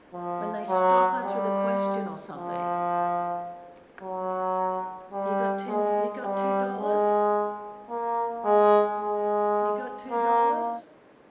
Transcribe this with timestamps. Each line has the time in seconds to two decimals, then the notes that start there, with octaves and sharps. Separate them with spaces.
0.14 F3
0.70 F#3
1.25 G3
2.36 F3
4.02 F#3
5.13 G3
5.68 G#3
6.23 G3
6.79 G#3
7.89 A#3
8.44 G#3
9.00 G#3
10.11 A#3